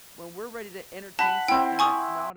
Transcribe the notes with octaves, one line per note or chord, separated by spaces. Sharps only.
F#5 A5 B5
C4 E4 G5
G#5 C#6 D#6